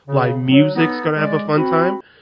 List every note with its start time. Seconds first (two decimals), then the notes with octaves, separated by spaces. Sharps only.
0.07 C#3
0.50 F#3
0.76 B3 D#4 A4
1.16 G#3 D5
1.56 C4 F#4 B5